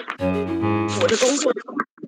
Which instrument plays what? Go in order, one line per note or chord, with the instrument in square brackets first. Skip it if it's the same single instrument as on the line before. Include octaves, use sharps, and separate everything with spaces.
[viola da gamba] F#2 [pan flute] C#5
[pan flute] G#4
E4
[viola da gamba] G#2